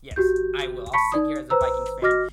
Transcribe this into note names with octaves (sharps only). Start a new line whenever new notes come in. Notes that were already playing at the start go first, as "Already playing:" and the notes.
F#4 G4 G6
A5 B5 C#6 B6 C#7
D#4 D5 D#6
B4 C5 A#5 E6
F#4 D#5 D6 F6 A#6